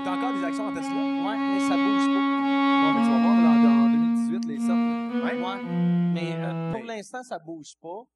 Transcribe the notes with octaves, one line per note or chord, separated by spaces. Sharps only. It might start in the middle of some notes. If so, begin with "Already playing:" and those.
Already playing: C#4
C#4
C#4
C#4
A#3
A#3
B3
F3
E3